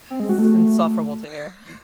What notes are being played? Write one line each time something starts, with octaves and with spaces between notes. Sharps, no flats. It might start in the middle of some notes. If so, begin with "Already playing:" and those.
C4
G#3
F#4
A3